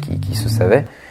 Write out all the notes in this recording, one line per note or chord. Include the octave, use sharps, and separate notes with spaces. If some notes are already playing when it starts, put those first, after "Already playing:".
Already playing: D3
G2 C4
A2 C4
D4
A2
A#3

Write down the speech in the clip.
qui, qui, se savait,